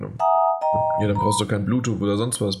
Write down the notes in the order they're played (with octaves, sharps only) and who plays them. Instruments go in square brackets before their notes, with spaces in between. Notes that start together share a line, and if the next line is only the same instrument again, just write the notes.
[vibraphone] E5 F#5 G#5 A#5 D#6
D#5 G5 A#5
A#5 B5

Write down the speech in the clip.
Genau. Ja, dann brauchst du kein Bluetooth oder sonst was.